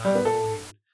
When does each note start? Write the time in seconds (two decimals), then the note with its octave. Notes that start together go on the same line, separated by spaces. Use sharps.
0.05 G3
0.15 B3
0.25 A4